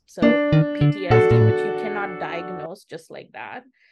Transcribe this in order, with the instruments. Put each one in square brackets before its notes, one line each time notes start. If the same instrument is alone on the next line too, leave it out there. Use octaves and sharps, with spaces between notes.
[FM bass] A#3 [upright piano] D4
[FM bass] D#3
D3
[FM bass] A#2 [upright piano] F#4 A4
[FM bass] A#2
A2